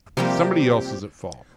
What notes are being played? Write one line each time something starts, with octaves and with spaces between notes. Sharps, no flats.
C3 F3 G3 A#3 G4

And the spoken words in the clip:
somebody else is at fault.